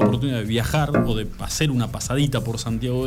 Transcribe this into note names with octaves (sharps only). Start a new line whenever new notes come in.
G#2
A#1